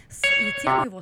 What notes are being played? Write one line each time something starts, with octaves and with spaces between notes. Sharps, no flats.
C#5
C3